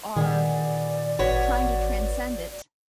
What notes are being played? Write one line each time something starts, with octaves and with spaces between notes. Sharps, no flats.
A#2 D#3 B3 G#4 D5
G#1 F#4 B4 C#5